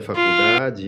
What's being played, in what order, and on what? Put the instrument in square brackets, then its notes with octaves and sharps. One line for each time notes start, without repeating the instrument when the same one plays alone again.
[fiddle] F4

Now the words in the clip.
faculdade